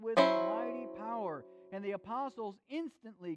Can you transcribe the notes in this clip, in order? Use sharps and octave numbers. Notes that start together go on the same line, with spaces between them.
F#3 C#4 E4 C5